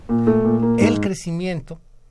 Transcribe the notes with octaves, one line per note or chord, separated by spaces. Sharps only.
A#2
A3
A#2
A#3
G#2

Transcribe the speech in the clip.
El crecimiento